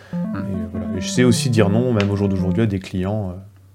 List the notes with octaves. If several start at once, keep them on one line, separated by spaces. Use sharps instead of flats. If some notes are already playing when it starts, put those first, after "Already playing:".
F3
A3
G3
A3
A3
A3
G3
F3
D3
F3
G3
G3
F3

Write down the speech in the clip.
Hmm. Et, voilà. et je sais aussi dire non, même au jour d'aujourd'hui, à des clients, euh,